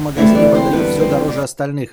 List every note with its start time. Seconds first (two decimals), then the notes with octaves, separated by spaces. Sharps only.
0.17 E2 D3 A3 C4 E4 E5
0.35 D4 D5
0.54 C4 C5
0.72 E2 D3 G3 B3 B4
1.00 C4 C5
1.28 D5